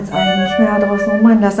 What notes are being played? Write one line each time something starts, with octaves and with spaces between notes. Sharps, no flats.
E5 F#5
D5
C#5
D5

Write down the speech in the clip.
jetzt eigentlich nicht mehr draußen rumrennen lassen?